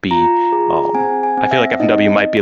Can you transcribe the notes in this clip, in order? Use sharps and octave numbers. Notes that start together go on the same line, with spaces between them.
F4 A#5
G#4
C4 G#5
G#5
C4
E5
D#4 D#5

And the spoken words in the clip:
be. Um, I feel like FMW might be a